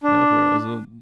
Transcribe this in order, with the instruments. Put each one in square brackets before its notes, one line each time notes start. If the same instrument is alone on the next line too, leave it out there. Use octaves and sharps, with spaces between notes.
[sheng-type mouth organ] D4